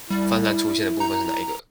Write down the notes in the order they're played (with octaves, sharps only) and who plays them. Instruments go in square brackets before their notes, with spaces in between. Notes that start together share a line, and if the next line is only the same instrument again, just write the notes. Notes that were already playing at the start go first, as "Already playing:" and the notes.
[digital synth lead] G3 [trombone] E4
[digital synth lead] A#5